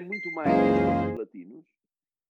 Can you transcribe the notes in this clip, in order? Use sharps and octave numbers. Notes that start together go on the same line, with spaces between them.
C7
C#2 F#2 E3 A#3 D#4 G#4 C5 F5